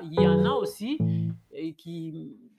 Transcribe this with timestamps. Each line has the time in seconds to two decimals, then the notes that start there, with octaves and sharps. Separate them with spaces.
0.17 F#2 D#3 F#3 G#4 B4
1.00 A2 E3